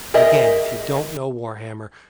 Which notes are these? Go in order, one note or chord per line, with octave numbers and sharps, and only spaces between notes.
G4 G#4 A#4 D#5 E5